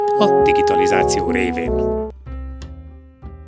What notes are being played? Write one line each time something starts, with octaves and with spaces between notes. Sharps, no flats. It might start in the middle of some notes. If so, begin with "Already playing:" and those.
Already playing: G#4
C#3 F#3
B2 F#3
B3
B2 F#3 A3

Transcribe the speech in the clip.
a digitalizáció révén.